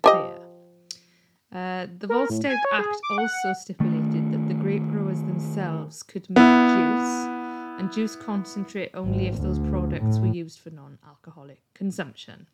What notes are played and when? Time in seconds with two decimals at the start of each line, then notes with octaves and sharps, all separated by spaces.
0.04 F3 G4 D#5
2.09 A#4
2.30 A2
2.49 G#5
2.65 C#5
2.79 G#4
3.03 D6
3.18 F#5
3.80 D#3 A3
6.36 B3 E4
9.04 G#1
9.37 D2
9.97 A2